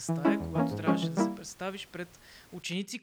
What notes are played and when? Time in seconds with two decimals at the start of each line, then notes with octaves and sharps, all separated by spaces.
0.09 E3
0.25 G#3 C#4 E4
0.40 E2
0.55 E3 A#3 C#4
0.71 G#2
0.87 F3 G#3 C#4
1.02 E3
1.17 G3 A#3 E4